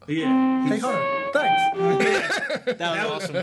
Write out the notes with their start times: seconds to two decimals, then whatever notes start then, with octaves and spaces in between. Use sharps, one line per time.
0.20 C4
0.87 C#5
1.38 G5
1.76 G4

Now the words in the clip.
Yeah, Hey Hunter, thanks. That was was- awesome.